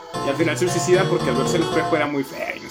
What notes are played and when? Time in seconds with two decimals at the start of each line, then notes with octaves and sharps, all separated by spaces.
0.14 B1 F4
0.40 B2
0.67 C#3 F4
0.93 D#2 F#4
1.20 D#2 F4
1.35 F4
1.46 B1 F#4
1.61 F#4
1.72 B1 F4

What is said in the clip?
Y al final se suicida porque al verse al espejo era muy fea y no